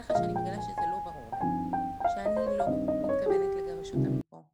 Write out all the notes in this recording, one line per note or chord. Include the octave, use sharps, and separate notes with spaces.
D#5
A#1 A#2 G#3 F5
G5
G#5
G#5
G5
G2 F3 C4 D#4 G#5
G5
G5
F5
D#5
C5
C#5
F5
G2 D#3 G3 C4 D#4 D#5
D#5
D#5
C#5
G#4
G4
C#2 C3 D#3 G3